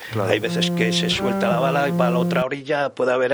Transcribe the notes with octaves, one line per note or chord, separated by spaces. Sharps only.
A2
F3
G3
E3
F3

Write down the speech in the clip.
Claro. Hay veces que se suelta la bala y va a la otra orilla, puede haber